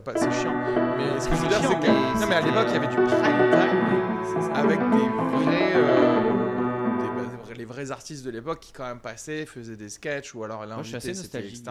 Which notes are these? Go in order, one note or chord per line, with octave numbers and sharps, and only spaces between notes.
E4
B2 D4
B2
F#4
B2 E4
B2
E3
E3
A2 E4
A2
B2
B2
B2 F#4
E4
B2 D4
F#4
E3 E4
F#3
A2
F#3
A2
E3
A3
A2 G3
B3
A2 A3
E3 C4
C4
E3 D4
E4
B2 F#4
E4
D4
B2 E4
A3
B2 G3
B2
A2